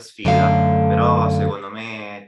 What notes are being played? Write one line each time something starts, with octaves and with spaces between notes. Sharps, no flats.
F#2 D3 A3 F5